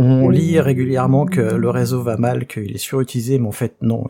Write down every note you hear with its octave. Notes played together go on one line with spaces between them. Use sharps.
G2 F3 F#3